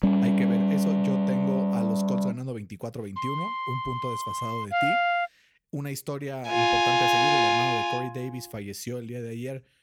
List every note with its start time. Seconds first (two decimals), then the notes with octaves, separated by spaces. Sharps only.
0.03 G3 C#4
3.16 C6
4.71 F5
6.48 F4 G#5